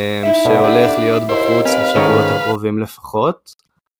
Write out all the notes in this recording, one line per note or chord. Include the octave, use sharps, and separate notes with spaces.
D#4 E4 E5
B2 D3
D4 G4
D#2 E4 C5
C4 A#4 B4 F5 G#5
G#2 D#3 C#4 A4 G#5 A#5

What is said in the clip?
שהולך להיות בחוץ לשבועות הקרובים לפחות.